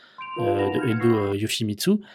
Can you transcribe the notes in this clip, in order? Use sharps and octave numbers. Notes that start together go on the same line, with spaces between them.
C6 G6 D7 F7
F4 A#4 B4 F5 A5
D#4 F#5 B5 A#6 E7 F7
F6 G6 G#6 C#7
C#6 E6 A#6 C7
G5 B5 G6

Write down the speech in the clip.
de Eldo, Yoshimitsu